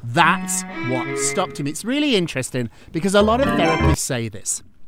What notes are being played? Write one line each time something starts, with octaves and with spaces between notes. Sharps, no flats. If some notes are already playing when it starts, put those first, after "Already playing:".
F#3
E4
C#3
D2
D3 G3 A#3
E4 G5 C6
D#2 C#3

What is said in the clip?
That's what stopped him. It's really interesting because a lot of therapists say this.